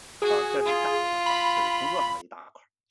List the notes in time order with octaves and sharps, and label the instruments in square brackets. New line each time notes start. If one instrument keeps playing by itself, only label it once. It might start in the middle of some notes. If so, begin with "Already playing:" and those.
[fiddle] F#4 [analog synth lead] G#4
[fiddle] F4
[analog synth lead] B5